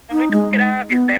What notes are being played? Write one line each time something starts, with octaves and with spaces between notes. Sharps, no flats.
D#4
G#3
B3